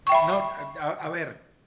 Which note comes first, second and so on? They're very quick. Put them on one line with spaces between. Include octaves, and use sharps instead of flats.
C#6 G5 E5 B5